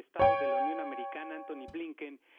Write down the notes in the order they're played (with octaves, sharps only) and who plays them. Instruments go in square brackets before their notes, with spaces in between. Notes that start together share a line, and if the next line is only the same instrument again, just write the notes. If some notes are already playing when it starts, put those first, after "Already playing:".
[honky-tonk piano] C#5 G5